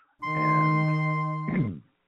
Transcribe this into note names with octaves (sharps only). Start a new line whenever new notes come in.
D#3 C6